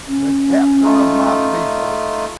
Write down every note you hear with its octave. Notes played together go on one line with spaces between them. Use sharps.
C#4
A3 D#4 F4